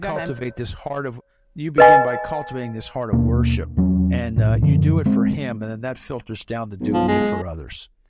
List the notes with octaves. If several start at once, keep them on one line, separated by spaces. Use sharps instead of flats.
C#5
B4 D#5 G#5
D#2 B2 A#3 D4
E2 F#3 C#4
B1 A2
F#2 D3 F3
G#3 C4
B1
F3
G#3